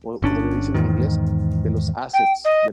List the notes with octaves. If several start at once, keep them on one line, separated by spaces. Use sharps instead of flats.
G1 C#4 D4
E2 G#2 D#3
G5
D#5